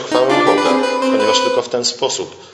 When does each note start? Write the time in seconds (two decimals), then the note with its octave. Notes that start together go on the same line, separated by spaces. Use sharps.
0.11 D#4
0.29 D4 F4
0.47 G4
0.58 B4
0.65 C4 G#4
0.83 B4
1.01 C4 C5
1.20 B4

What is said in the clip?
chwałę Boga, ponieważ tylko w ten sposób